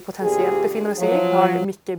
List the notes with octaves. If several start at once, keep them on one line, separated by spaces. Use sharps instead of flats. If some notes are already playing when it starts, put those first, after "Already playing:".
D2 A#2 G4 G#4
F3 F#3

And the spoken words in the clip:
potentiellt befinner oss i. Har Micke